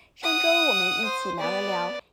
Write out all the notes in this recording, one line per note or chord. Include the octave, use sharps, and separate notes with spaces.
F#5 D#6
C5
B3 D5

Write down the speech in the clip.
上周我们一起聊了聊，